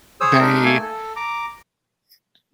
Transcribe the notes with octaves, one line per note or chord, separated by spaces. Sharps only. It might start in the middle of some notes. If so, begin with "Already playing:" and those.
G#4 C5 C#5 D#6 E6
G#3 D4 D#4 A#4
A3 A#3 A4 G#5
A4
A#5 D6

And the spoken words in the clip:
they